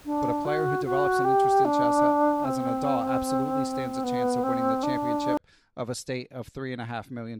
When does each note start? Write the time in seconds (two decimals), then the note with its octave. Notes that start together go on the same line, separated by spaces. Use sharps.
0.05 D4
0.45 F#4
0.85 F#4
1.24 G4
1.65 D4
2.44 C4
4.03 B3
4.43 C4
4.83 D4